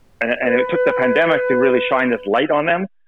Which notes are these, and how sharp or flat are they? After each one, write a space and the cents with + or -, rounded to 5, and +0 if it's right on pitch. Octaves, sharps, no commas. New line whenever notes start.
B4 +20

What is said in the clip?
and, and it took the pandemic to really shine this light on them,